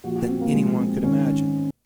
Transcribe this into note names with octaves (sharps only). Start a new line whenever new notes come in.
A#2 F3 F#4
F#4
C4
A#3
A#2 F3 G#3
C4
G#2 D#3 C#4